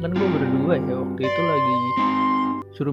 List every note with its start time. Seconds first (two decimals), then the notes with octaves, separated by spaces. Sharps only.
0.16 G3 C4 F4
1.23 D5 C6
1.97 C4 D#4